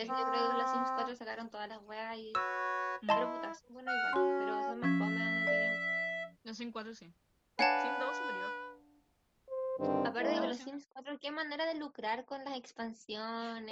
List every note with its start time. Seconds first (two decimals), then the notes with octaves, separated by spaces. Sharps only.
0.08 C4
2.35 F#4 B4 C#5 E6
3.09 E4 D#5 A5 C6
3.87 F#5 F6
4.13 C#4 F#4 C6
4.83 F3 C#4 E5 G#6
5.47 D5
7.59 D4 B4 C#5 F5 F#5 G#5 A5
9.50 C5
9.79 G2 D3 D#3 C4
10.19 G#3 A#3 E4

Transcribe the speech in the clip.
eso yo creo que los Sims 4 sacaron todas las weas y... Mm. Pero puta, son buenos igual, pero son más fome en mi opinión. Los Sim 4 sí. Sim 2 superior. Aparte de No, que los sé. Sims 4, qué manera de lucrar con las expansiones.